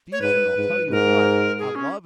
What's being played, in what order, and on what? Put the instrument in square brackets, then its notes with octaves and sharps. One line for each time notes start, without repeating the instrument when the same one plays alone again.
[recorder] C#5
[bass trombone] G#2 [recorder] B4
[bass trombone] G#2
[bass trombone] G#2 [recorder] A#4
[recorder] G#4
C#4